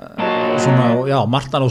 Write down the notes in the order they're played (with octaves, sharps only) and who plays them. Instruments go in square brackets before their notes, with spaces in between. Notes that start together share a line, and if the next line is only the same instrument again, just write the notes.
[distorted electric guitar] A#2 A5 [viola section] F#3 [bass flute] D#5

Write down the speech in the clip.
svona, já, margt annað.